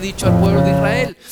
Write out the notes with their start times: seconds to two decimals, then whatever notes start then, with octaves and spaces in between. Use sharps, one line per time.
0.20 F2 A2
0.51 C#3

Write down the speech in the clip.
dicho al pueblo de Israel,